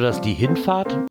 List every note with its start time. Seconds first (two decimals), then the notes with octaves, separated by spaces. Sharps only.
0.10 F3 G3
0.44 C4
0.48 A3 B3
0.85 A#3 C4